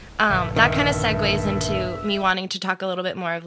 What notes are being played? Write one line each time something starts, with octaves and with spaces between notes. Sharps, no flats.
A#1 G2 D3 E5
D#3 E5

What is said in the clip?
Um, that kind of segues into me wanting to talk a little bit more of